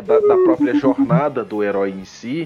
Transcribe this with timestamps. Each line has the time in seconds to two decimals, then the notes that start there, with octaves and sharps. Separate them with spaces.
0.09 A4
0.21 G#4
0.34 F#4
0.46 E4
0.59 D4
0.72 D4
0.85 C#4
0.98 C#4
1.10 E3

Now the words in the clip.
Da, da própria jornada do herói em si.